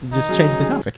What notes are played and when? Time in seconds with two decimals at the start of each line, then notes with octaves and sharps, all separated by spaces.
0.13 D#3 D#4
0.29 F#3 C#4 G#4
0.43 D#3
0.59 F#3 C#4 G#4